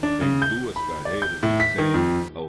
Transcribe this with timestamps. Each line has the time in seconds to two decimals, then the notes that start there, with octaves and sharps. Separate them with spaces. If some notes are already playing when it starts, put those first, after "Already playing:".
0.03 D4
0.21 C#3
0.42 G6
0.76 B5
1.05 D5
1.22 G6
1.43 A2
1.60 B6
1.78 D#3
1.94 F2